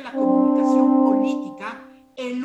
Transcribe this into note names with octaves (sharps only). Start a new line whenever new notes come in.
C4 D4